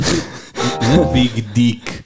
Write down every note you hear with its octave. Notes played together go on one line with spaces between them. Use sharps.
D#3 G4 A#4 G5 G#5 E6
D#2 E3 A#3 C5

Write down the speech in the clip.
Ne Big Dick.